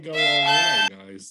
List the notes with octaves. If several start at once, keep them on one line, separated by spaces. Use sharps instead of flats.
E5 F5
A5 G6